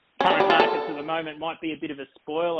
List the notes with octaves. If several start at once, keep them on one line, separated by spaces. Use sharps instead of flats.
C#4
D4
G3
F4
A4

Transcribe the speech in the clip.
current markets at the moment might be a bit of a spoil.